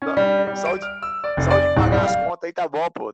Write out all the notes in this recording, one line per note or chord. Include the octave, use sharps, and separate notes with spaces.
C#4
G3
G3
D7
F6
E6
D5
F1
D5
D1
G3
F5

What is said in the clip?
Tá. Porque Só de, só o de pagar as contas aí tá bom, pô.